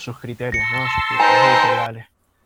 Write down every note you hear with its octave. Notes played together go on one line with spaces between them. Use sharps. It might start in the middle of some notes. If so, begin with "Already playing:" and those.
A5 C6 E6 A#6 C#7
D#4 B4 C5 G5 G#5